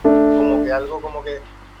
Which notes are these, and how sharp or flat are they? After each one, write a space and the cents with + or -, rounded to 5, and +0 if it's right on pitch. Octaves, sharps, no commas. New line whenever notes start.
A3 +0 D4 +0